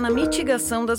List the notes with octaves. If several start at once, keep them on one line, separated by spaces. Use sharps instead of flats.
A#4
B4
D#4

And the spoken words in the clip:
na mitigação das